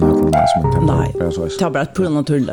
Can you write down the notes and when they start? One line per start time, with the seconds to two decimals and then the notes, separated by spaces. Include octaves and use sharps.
0.02 G#3 B3 D#4 G4
0.33 E5 F5 G5 G#5
0.64 B1 G2 C3 G#4 A#5
1.15 G4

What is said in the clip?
någon som inte bara bara så. Det var bara på naturligt.